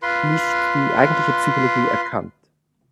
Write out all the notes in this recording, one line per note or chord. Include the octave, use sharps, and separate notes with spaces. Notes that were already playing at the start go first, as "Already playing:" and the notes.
F4 B4 C6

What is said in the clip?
nicht die eigentliche Psychologie erkannt.